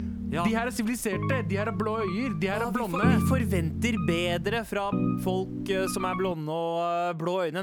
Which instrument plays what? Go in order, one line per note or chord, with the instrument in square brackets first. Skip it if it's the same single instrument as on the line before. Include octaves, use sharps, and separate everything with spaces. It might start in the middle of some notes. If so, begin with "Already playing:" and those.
Already playing: [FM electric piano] E2 G3 A#3
G#2 D#3 G#3 C6
C#6
C6
C#6
C#6
D6
D#6
F2 C#3 F3 A3 D6
D#6
B2 F#3 B3 D4 D#6
D#6
D6
C#6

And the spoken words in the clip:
Ja. De her er siviliserte, de her er blå øyer, de her Ja, er vi, for, vi forventer bedre fra folk uh, som er blonde og uh, blå øyne.